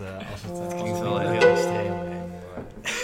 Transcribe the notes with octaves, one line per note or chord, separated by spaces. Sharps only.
F3
G#4 B4 C6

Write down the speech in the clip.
Uh, als het, uh, als het wel heel extreem, Emiel.